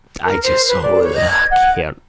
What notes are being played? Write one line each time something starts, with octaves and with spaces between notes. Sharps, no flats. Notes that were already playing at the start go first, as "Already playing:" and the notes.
A#4
C5
B4
D5
C#5
D#5
G#6
F#5